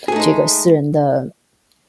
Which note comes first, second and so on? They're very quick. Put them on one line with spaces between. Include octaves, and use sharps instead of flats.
G#4 A3 D#4 G#3